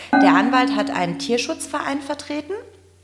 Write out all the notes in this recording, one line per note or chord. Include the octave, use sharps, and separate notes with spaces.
C#4 D4 F#5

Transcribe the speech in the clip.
Der Anwalt hat einen Tierschutzverein vertreten